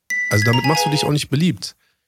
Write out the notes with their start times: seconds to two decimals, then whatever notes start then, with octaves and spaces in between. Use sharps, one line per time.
0.10 B6
0.31 B6
0.42 G#6
0.53 A#5
0.64 G#5
0.75 G#4 B4 F5 G#5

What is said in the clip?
Also damit machst du dich auch nicht beliebt.